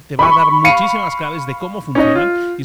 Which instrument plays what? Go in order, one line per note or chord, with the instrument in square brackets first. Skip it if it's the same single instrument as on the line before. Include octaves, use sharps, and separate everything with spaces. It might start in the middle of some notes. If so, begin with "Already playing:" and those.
[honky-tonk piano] B5 C#6
[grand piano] F5 C#7 D#7
C#4 D#4 D#5
F4